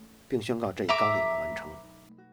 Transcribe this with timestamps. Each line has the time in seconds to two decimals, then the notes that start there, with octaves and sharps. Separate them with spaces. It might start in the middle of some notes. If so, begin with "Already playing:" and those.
0.89 E5 A#5 D6